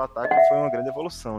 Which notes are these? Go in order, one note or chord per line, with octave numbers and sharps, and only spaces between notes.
D#5
F#5
E5